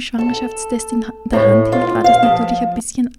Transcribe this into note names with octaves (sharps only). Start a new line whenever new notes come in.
A4
A2
F4
F5
F3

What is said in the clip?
Schwangerschaftstest in der Hand hielt, war das natürlich ein bisschen